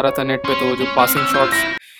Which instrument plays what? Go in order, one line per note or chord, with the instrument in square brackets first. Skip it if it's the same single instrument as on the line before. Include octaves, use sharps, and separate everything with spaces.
[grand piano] C#5
[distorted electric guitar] C#4 [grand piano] C6
[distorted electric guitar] C#4
[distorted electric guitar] C4 [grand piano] F6
[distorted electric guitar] C#4 [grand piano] E6
[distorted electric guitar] F4 [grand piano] G6
[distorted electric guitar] E4 [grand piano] A#6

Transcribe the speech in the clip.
रहा था नेट पे तो जो पासिंग शॉट्स